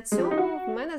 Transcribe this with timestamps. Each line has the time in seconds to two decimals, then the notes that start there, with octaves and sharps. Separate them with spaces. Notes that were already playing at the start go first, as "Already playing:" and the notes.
0.12 G#3
0.18 F3
0.25 G4
0.31 D#4
0.38 F#4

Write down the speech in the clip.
цьому в мене